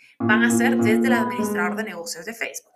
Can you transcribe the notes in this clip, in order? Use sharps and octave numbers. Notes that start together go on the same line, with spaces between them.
A#2
A#2
A#2
B3
G#3